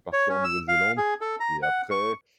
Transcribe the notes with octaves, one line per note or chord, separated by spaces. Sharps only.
C#5
C#4
E6
F5
G#4
A4
A#5
F#5
C#6